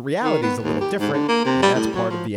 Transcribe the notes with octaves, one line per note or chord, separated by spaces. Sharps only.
D#3
B3
D#2
G4
G#2
D3
A#3
C3
G3
A2
F#3
F3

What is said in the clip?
reality is a little different, and that's part of the